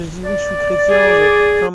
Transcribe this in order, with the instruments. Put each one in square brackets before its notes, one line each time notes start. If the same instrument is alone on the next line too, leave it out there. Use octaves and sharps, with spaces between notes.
[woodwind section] D5
[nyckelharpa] G#4